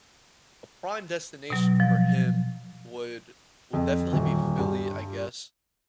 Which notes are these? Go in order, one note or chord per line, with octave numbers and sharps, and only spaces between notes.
B2 F#3
F3
F2
D#1
G2